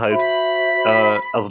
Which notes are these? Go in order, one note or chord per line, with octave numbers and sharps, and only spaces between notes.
F#4 C5 E5 B5